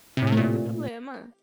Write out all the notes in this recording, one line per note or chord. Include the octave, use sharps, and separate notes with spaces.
C3
A2
C3
A3
A#2